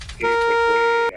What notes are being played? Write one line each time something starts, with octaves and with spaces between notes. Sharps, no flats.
A#4